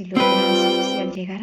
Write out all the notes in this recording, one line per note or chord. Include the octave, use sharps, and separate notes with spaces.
G3 C4 F4 B4 G5